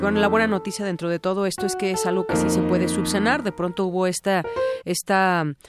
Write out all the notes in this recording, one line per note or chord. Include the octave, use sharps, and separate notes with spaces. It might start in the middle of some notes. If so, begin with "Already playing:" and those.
Already playing: F2 D#3 C4
A4
F#4
A4
F2 D#3 A#3 A#4
A#4
C5